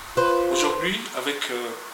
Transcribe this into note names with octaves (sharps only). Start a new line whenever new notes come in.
F4 B4 C5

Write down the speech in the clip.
Aujourd'hui, avec euh,